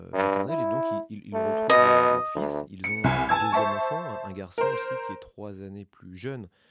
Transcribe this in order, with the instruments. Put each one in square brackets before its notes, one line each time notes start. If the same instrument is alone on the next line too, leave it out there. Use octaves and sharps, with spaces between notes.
[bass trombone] G2
E4
A3
[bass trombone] B2 [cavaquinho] D#5
[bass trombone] D2
[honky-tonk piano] C#7
C2 G#5
G#5 A5 E6 G#6
C5 E5 A5 C#6
A#4 C5